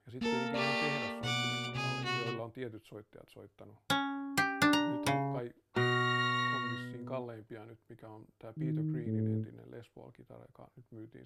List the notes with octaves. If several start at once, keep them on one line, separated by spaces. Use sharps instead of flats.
A#3 A4 A#4
A3 G4 D5
B2 F#5 D6
C3 G#4
F#4
C#4
G4
D4
A#5
C#3
B2 C#6 F6 A#6
D#3
A2